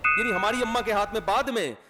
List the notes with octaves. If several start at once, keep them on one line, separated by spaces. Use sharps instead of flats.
D#6 F#6 C7 C#7 D#7 E7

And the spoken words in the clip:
یعنی ہماری اما کے ہاتھ میں بعد میں